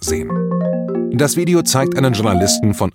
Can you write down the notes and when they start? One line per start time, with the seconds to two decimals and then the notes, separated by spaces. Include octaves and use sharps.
0.07 A#3 G4
0.30 F3
0.36 A#4
0.51 F3
0.61 D#5
0.65 C5
0.73 A#3
0.88 G4
0.95 A#3 F4
1.16 A#3
1.38 F3
1.59 A#3
1.81 F3 F4
2.03 A#3
2.11 F5
2.25 A#3
2.34 F5
2.40 D#5
2.47 A#3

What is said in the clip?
sehen. Das Video zeigt einen Journalisten von